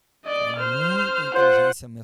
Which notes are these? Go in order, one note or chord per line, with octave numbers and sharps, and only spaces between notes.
D5 D#5
C5 F6
F4 C5 F#5